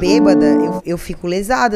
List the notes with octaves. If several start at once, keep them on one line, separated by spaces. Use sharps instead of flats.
A2 F#3 A#3 D4
A2 F#3